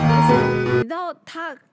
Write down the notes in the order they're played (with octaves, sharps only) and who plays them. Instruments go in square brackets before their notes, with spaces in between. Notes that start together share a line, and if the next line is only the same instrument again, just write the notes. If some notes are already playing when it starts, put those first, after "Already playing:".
Already playing: [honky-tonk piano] D#2 D#3 A#3
A#4
B2 G#3 B3 B4
B2